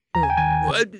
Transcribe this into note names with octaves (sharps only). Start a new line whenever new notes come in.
D#2 A#5
G#5
G5
D#3 G#5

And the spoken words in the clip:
嗯，我